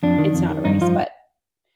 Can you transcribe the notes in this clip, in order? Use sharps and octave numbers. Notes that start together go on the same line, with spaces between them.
F2 D4
D#3
F2
D#3
G2 D#4
F3 F4